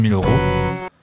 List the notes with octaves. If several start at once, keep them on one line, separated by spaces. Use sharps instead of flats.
F#1 C3 F3 F#3 C#4 B4